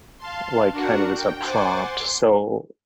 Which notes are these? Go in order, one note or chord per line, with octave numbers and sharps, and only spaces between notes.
F5 A5 C6
D4 F#4 A#4 F#5
G5
C5 F#5 G#5 D6 A6
C6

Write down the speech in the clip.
like, kind of as a prompt. So,